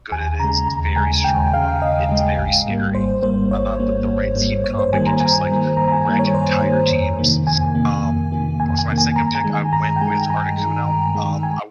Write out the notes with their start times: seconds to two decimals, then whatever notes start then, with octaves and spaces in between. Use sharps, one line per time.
0.12 D#2 G#5
0.40 C#3 A#5
0.44 G#3
0.68 D#2 A#5
0.96 C#3 G#3 G#5
1.24 D#2 G5
1.53 C#3 G#3 F5
1.81 D#2 D#5
2.09 C#3 G#3
2.37 G#1
2.66 G#2 G3 A#3
2.94 G#1 C5
3.23 G#2 G3 A#3 C5
3.51 G#1 C#5
3.79 G#2 G3 A#3
4.08 G#1
4.36 G#2 G3 A#3
4.64 G2 C#5
4.79 C5
4.93 D#3 G3 A#3 G#5
5.06 A#5
5.21 G2 G#5
5.48 D#3 G3 A#3
5.77 G2 A#5
5.88 A#5
5.92 G#5
6.05 D#3 G3 A#3 G#5
6.19 C#5
6.34 G2 C5
6.62 D#3 G3 A#3
6.91 F2
7.18 C3 D#3 A#3
7.47 F2 G#5
7.75 C3 D#3 A#3
8.04 F2
8.32 C3 D#3 A#3
8.60 F2 G#5
8.79 G#5
8.88 C3 D#3 A#3
8.98 G#5
9.16 G2 A#5
9.35 G#5
9.44 D#3 G#3
9.54 G#5
9.73 G2 A#5
9.96 G5
10.01 D#3 G#3 G#5
10.29 G2 A#5
10.57 D#3 G#3
10.86 G2
11.15 D#3 G#3
11.43 G#5